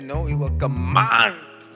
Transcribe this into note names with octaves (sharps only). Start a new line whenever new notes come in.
C2
D3
D#2
C#3
F2
C3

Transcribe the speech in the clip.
No, He will command.